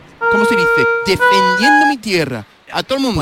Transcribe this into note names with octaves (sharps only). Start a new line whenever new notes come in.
A#4
B4
G#5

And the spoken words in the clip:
¿cómo se dice? Defendiendo mi tierra a todo el mundo.